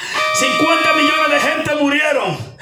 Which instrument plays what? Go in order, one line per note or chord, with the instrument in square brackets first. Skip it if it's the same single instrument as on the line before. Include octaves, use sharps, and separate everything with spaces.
[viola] D#5 D6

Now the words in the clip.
50 millones de gente murieron